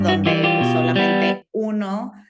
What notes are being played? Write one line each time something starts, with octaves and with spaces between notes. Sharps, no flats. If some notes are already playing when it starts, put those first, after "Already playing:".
Already playing: G2
F#4
E3 G3 F4 G4
F4 G4
B2
G3 B3